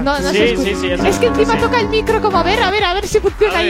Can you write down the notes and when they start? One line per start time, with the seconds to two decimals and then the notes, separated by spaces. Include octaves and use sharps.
0.19 F#3
0.45 F#3
0.72 C#4
0.99 G2
1.26 C#4
1.54 G2
1.80 G2
2.07 G2
2.34 G2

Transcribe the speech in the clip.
No, no Sí, se escucha. sí, sí, ya se es que escucha, encima sí. toca el micro como a ver, a ver, a ver si funciona A ver.